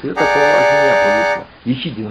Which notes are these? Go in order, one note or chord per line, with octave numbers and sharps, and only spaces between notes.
D4 G#4 D5 F#5 G5 A#5